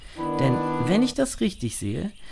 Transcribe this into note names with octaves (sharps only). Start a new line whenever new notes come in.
D#3 B3 D4 E4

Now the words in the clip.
Denn wenn ich das richtig sehe,